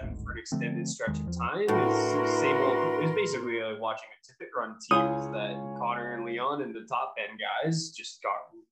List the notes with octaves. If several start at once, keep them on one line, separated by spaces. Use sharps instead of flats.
D1 G#1 D2 G#2
D3 F3 A3 C4
E2 D#3 G#3
E2 F3
A2 D4 E4 F#4 A#4 B4 C6
C#2 E4 C#5 F5 G#5 D#6